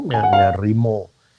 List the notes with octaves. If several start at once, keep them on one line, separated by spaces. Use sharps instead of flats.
G#5
F#5
F5